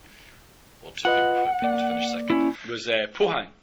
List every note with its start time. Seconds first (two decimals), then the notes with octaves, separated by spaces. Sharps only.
1.05 F4 B4 D#5 F#5
1.62 A#3 D5
2.30 C#4 E4